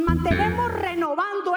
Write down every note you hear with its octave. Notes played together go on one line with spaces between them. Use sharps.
E2
F2